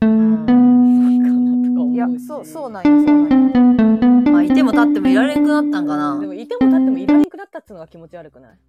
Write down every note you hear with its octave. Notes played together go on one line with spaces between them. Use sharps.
A3
B3
D4
D4
C4
B3
A3
B3
D4
C4
D4
C4
D4
C4
D4